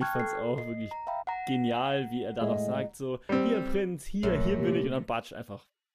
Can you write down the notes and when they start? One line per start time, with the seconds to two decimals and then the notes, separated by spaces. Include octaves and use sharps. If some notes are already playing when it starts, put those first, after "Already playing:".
0.01 G5 A5 C#6 F6 F#6 G#6
0.15 A4 C7
0.58 D#5 C7
0.91 A#5
1.07 E5 F5 G5 B5
1.27 F#5 A#5
2.41 A2 G#3 E4 G#4 D#5
3.29 G3 C4
4.23 A#1 F#2 A#2 A3
4.58 C3 A#3 G4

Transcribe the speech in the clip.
Ich fand es auch wirklich genial, wie er da noch sagt, so, hier Prinz, hier, hier bin ich, und dann batsch einfach,